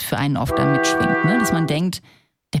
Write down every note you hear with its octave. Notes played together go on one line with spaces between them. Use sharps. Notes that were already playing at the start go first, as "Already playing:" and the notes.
E3 F#4 G4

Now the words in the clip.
für einen oft da mitschwingt, ne? Dass man denkt, der